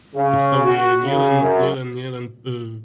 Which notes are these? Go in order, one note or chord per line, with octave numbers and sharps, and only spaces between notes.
C#3
F#4
C#3
F#2